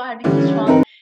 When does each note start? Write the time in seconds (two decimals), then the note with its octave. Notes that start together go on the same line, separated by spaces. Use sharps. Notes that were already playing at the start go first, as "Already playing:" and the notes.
0.24 D3 E3 G3 C#4
0.67 C4 D#4 A#4 B4